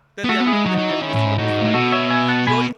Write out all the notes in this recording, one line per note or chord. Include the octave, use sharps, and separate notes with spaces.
B3
A3 F#4 A4
B3
E4 G#4
G#3
F#3 D#4 F#4
F#3
E3
D#3 C#4 E4
A2
G#2
A2 D#4 F#4
G#2
A2
B2 F#4 A4
C#5 E5
E5 G#5
F#5 A5
B2 G#5 B5